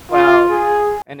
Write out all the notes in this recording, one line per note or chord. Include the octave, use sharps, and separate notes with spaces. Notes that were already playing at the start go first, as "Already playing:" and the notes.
F4
G#4